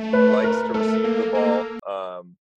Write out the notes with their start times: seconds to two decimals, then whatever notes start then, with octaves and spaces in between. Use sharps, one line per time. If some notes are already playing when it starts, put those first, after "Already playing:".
Already playing: A3
0.13 B4
0.44 A#4
0.74 A3 A4
1.04 A#3
1.34 A#3